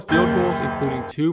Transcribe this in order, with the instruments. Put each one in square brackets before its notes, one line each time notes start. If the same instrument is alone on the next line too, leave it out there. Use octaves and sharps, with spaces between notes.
[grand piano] F#1 D#2 G6